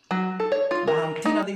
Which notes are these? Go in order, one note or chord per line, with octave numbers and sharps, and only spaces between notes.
F#3
A4
C#5
F4
A#4
D#4